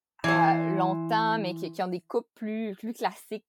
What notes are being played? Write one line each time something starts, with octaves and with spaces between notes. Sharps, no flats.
E3 C5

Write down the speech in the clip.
longtemps, mais qui, qui, ont des coupes plus plus classiques.